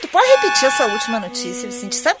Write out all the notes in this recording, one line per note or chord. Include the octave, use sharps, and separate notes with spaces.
G#5 A5 C#6 F#6 A6
B3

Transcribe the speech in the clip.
tu pode repetir essa última notícia, Vicente? Sabe